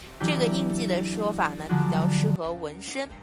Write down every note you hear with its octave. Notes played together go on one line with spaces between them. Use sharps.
E3 F#3 B3 D4 G4
D3 F3 F#3 G#3 D4 F#4